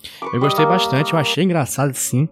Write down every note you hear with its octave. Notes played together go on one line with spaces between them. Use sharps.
B4 C#6 D6
G3 D#5
A#3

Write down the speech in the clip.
Eu gostei bastante, eu achei engraçado sim.